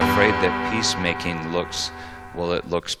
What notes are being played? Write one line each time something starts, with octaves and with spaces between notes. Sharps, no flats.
E2 G2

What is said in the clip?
afraid that peacemaking looks, well, it looks